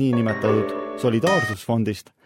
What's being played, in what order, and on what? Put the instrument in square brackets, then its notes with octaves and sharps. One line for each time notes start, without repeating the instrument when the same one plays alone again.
[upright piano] C#5
[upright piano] G#2 C3 [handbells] A#6
[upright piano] A3 D4 C#5 [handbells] G4 B4
[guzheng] D#5 [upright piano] F#5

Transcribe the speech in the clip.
niinimetatud solidaarsusfondist,